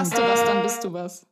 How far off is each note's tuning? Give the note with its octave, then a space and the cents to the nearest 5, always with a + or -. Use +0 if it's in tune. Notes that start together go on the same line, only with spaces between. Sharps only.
A#3 +0 F5 +30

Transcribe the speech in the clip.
Hast du was, dann bist du was.